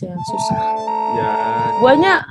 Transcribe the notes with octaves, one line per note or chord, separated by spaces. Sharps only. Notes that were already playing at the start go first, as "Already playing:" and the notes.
A5
A3 A#5
G5
D4 G4 C5 A5
A5
A3 A#5
D4 G4 C5
A3
D4 G4 C5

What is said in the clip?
ya susah. Ya. Guanya